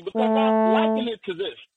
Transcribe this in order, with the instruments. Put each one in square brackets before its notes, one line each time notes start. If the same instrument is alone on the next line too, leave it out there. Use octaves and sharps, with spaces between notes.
[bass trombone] A3